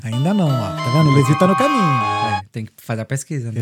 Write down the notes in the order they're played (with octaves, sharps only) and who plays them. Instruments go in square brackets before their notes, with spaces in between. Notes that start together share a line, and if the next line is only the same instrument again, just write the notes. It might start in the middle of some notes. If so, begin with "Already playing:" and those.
[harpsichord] D4
D#3 E5
[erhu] C6
[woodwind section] G5 C#6 D#6
[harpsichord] C4 G#5 [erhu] C5
[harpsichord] G#2 [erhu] G#5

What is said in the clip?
Ainda não, ó. Tá vendo? O Levi tá que- no caminho. É, tem que fazer a pesquisa, né?